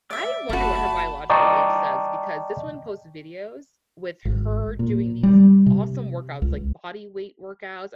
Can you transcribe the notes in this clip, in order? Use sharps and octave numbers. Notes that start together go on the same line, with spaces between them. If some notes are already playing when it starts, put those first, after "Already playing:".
D5 E5
F#1 A3 F#4 A5 B5
D5 D#5 G5 A5 A#5 C#6
G#1
A#2
G3
C3
C#2